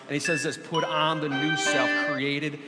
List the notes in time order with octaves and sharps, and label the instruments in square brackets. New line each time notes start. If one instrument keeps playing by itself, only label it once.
[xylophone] G#6 A6 E7
[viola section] C5 [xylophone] B5
[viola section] G4 G5
[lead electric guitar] D4 [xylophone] C6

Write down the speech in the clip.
And he says this put on the new self, created